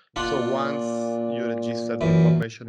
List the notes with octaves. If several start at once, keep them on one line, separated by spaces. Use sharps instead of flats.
A#2 D4 F4 F#5
F#2 E3